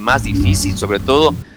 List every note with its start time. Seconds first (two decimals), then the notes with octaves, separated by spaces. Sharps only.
0.09 A2
0.24 G#2
0.40 F#2
0.55 F2
0.69 E2
0.99 F2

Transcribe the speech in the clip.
más difícil, sobre todo